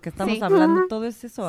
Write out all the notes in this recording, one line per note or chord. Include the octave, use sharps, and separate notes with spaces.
G4
D#4
E4
F#4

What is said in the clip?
que estamos Sí. hablando, todo es eso,